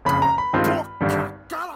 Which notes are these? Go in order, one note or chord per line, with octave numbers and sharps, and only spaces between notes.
F#1 F2 C#3 B5
A#5
B5
G2 D#3 G#3 C4 F4
G#1 G2 D3 G3